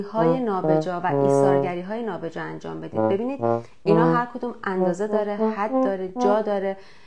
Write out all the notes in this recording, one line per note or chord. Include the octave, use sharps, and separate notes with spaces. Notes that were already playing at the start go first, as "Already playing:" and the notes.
E3
D#3
C#3
A2
A#2
E3
F#3
G#3
A3
C4
B3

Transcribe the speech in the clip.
های نابجا و ایثارگری های نابجا انجام بدید. ببینید اینا هر کدوم اندازه داره حد داره جا داره.